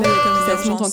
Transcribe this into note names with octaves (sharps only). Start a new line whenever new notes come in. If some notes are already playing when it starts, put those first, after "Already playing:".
D4